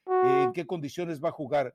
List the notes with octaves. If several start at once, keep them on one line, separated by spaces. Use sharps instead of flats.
F#4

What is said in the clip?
eh, en qué condiciones va a jugar.